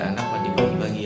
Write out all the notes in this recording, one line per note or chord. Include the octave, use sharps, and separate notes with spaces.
E3 F#3 A4 C5 C#5
B2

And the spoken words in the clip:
anak mah dibagi-bagi